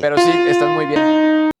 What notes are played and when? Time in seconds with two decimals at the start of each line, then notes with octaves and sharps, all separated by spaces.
0.17 F4
0.96 D#4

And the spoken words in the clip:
pero sí, están muy bien.